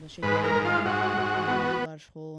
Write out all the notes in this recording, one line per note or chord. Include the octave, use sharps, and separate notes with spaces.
G#2 B4
A#4
G#2
F4
G#2 F#4
G#2
B3